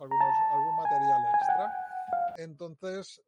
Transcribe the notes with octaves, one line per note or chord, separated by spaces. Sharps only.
A#5
A5
G#5
G#5
G5
F#5
F5